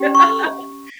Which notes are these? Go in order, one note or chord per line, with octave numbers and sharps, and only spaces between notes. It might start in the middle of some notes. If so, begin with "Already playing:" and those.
Already playing: C#4 G4
C#6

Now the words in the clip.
but